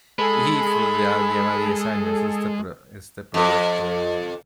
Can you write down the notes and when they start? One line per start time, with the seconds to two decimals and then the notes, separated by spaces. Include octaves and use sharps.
0.19 G#3 G#4 A4 B5
3.34 F2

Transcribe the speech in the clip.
y pues ya lleva 10 años este, este proyecto